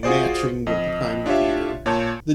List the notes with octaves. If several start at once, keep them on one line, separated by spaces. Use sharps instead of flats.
F4 F#4 G#4 C5 D5
F2 D#5
D4 F4 G4 C#5 E5
A#2 C#5 A5 G6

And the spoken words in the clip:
matching with the time of year the